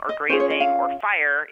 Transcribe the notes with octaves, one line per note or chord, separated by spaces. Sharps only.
D#5
C#4 F4 G#4 C5
C#5
D#5
F5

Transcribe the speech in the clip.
or grazing or fire.